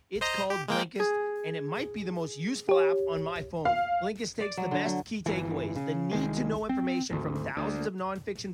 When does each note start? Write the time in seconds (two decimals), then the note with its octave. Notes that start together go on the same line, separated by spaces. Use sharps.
0.21 C5 D#5 A#5
0.50 G4
0.68 G#3 A#3 G5
1.00 G#4
2.69 G4 C#5
3.65 F5
4.40 D5
4.57 F#3
4.71 D3
4.86 F#3
5.26 G1 E3
5.76 C#3
6.13 C2 D#3 G#3
6.69 C4
7.10 G#1 D2
7.57 D2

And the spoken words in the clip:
It's called Blinkist and it might be the most useful app on my phone. Blinkist takes the best key takeaways, the need to know information from thousands of nonfiction